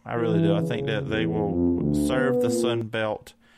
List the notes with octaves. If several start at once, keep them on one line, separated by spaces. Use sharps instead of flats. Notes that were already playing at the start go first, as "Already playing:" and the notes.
E3
C#3
E2
F2
D2
B3
A#2